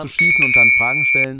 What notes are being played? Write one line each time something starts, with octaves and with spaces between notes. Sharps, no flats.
C#7
D7
D#7
D7